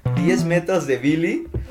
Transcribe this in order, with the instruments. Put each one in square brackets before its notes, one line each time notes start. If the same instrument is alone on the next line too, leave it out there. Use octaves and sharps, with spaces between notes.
[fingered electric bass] B2
F3
B3
E3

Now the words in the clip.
10 metros de Billy,